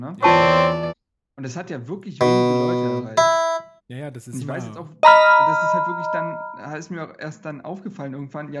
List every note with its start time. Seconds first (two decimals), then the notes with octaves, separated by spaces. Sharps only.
0.23 E2 E3 C4 F4 C#5 D5 A5 C#6
2.21 B2
3.17 E4
5.03 D#5 A#5 B5 F6